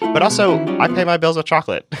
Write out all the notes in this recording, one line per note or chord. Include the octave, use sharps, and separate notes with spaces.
A3 E4 F4 A4
G3
B2 G#3
D#3 E3 C#4 E4 F#4
F#3 G3 C#4 D#4 F4 G4
C3 F3 B3